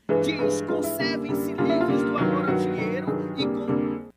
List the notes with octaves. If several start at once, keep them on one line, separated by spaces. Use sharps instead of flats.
G2 E3 G#3
G2 E3 G#3
G2 E3 G#3 F4
E4
F#2 D3 G3 A#3
F#2 D3 G3 A#3
F#2 D3 G3 A#3 F4
E4
F4
F#2 D3 G3 A#3
G2 D#3 F#3
G2 D#3 F#3 F#4
G2 D#3 F#3
G2 D#3 F#3 G#4
F2 D3 G3 A#3
F2 D3 G3 A#3